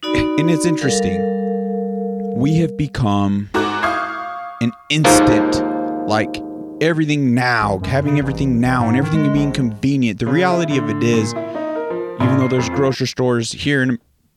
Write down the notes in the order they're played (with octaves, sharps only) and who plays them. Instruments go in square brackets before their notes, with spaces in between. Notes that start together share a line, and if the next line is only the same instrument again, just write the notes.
[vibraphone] D#4 F#4 D5 B5
G3 A4 A#4 F5
[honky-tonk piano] G#2 F#4 A4 A#5 D6 F#6
F5 C#6 D#6 G6 G#6 C7
[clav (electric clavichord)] D#2 G#2 F3 A#3
[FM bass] A1
F#2
C#3
A1
A1
G#2
D#3
G#3
A#1
[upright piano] C#3
E4
D3
A#2
E4
D#4
A#4
F3
A#1
C7
F2
F4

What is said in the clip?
and it's interesting. We have become an instant like everything now, having everything now and everything being convenient. The reality of it is, even though there's grocery stores here in